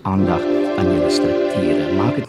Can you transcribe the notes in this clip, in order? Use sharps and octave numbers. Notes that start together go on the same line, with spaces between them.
D4 F4 G4 C5 D5 E5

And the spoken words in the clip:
aandag aan julle strukture. Maak dit